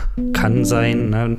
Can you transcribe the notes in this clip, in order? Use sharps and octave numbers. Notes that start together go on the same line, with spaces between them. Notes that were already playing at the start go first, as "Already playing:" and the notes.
B3
F#3
D4
A#2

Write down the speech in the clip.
kann sein, ne?